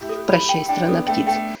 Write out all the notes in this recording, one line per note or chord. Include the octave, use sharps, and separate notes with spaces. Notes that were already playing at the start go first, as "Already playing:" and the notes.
Already playing: A3 E4 G4
A4
B5
G5
D4 G5
B3 A4
A3 G5
A3 G5